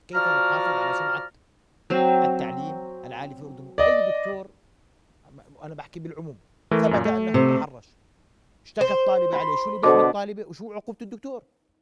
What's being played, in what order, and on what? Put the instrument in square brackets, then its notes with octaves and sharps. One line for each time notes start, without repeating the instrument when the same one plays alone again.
[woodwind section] F3 F#4 D5 A#5 F6
[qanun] F#3 C4
[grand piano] D5 D#5
[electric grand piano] E3 A3 A#4
F#2 A#2
A3
[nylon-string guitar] C3
[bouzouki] C5
[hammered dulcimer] B5 C6
[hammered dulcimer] B2 D3 D5 [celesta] A4 C5 D6